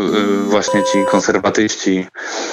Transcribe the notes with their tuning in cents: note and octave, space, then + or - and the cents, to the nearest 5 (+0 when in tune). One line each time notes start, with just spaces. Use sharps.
A#3 -20 G4 +40
C5 +10 B5 +0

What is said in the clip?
e, właśnie ci konserwatyści